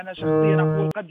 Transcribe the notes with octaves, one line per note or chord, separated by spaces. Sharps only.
D#3